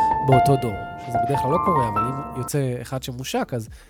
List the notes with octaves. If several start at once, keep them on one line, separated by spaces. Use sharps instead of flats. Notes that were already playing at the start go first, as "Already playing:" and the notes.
Already playing: A5
A5
F5
F5
A5
D6
C6
C6
A#5
E6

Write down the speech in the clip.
באותו דור, שזה בדרך כלל לא קורה, אבל אם יוצא אחד שמושק, אז